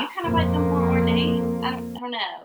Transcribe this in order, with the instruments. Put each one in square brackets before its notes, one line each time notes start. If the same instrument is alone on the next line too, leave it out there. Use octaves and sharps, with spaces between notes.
[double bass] F2 A#3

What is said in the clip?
You kind of like the more ornate. I don't, I don't know.